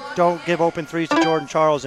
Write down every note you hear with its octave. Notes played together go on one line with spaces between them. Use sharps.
D4
E4
G5